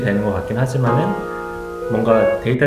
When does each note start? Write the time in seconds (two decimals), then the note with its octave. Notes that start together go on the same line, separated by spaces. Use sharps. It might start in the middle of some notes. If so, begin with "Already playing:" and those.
Already playing: D#4 A#4 B4
0.86 F3 A#3 D#4 G#4
1.80 B4
2.06 B4
2.11 C#5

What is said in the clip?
되는 것 같긴 하지만은 뭔가 데이터